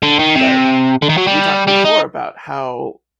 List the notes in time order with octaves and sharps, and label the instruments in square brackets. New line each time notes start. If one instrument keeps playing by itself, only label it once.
[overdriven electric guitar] D3
D#3
C3
D3
D#3
F#3
G3
G3
D#4